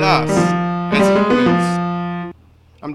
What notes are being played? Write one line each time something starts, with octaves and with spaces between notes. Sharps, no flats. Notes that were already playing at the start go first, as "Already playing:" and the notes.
Already playing: D#3
G3
F3
G#3
G3
G#3
B3
F3